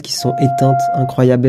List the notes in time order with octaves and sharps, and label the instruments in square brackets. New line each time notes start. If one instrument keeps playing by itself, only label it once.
[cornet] F5